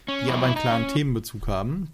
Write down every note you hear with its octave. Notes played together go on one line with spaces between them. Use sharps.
C#4
E2 B2 F#3 E4
E4
D#4
C#4